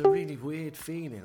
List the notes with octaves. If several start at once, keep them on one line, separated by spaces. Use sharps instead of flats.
G4